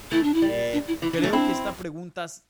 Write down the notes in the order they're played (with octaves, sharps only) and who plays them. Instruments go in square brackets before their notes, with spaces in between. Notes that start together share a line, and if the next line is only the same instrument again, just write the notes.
[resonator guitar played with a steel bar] E3 A3 [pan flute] E4
[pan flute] D4
E4
[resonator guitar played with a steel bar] G3
[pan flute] D4
E4
[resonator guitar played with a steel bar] E3 [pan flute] E4
[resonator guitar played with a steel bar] E3
[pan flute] D4
[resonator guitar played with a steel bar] E3 A3
[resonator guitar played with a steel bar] C4 E4 [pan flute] D4